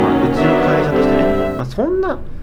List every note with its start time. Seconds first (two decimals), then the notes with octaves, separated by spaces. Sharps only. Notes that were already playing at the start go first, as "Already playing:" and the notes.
Already playing: D#3 F#3 A#3 C#4
0.36 D#3 F#3 B3 D4 E5
0.88 D3 G3 C4 E5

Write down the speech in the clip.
まあ、うちの会社としてね、うん。まあ、そんな